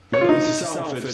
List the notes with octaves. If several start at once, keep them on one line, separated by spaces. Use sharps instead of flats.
C#5
F4
D#4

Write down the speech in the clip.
Mais non, mais c'est c'est ça, en fait.